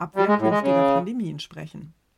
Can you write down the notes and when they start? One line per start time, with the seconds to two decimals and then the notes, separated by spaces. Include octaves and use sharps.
0.16 G3
0.28 G#3
0.39 A2
0.50 G#3
0.62 C#3